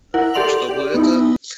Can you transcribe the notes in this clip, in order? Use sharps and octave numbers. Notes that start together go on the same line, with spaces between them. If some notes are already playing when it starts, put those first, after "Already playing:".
E4 A#4 F#5
G4 A4 D5 C6 F7 F#7
G4 D5
B3 D#4 E4